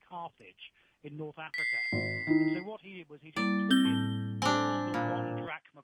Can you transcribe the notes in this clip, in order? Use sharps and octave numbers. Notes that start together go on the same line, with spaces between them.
B6 C7
G#1
D#3 E4
G3 A#3 E4 D5
C4 G6 G7
A2 A5
C4 D4 G#5
A#2 B5 F#6